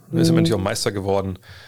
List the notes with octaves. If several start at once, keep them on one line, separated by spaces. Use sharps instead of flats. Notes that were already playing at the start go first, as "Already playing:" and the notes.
E3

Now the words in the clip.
Er ist Endeffekt auch Meister geworden.